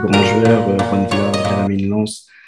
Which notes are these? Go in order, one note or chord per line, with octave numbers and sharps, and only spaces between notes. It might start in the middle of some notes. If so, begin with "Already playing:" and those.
Already playing: F#4
A#2 A#4
A#2
A#2
A#2 C#5
D#5
A#2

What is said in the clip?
grands joueurs, euh, Ron Vlaar, Jeremy Lance,